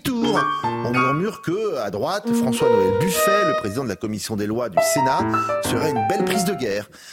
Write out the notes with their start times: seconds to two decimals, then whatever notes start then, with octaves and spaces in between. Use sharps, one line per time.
0.22 D3 G#4 G7
0.35 C#6 D6 G6
0.63 A#2 A5
0.94 C#6 D#6 F6 C#7 D#7
2.24 A#3
2.57 A#4 B4
3.15 D#5
4.77 E5
4.97 A#5
5.19 A2
5.34 E6
5.49 D5
5.64 G#1
5.80 A4
5.96 G5
6.19 F#3
6.34 F5